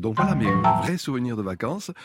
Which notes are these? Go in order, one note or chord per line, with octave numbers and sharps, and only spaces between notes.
D#2 D3 D#3 G3 G#3 C6
A2 F3 F#3 B4 C#6 A#6
E5 G5 A5 A#5 E6